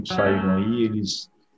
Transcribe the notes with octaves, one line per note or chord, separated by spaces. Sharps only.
F#3
C#4
A3
F#3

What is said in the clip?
que saíram aí, eles